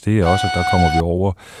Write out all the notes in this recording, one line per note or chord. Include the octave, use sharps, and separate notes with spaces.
F#5